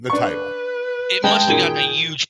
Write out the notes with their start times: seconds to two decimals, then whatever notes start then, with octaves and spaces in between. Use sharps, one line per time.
0.10 D4 B4 C#6
1.24 G#3 B4 G5 A5
1.47 F#2 A#2 D#3 G#4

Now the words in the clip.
the title. It must have gotten a huge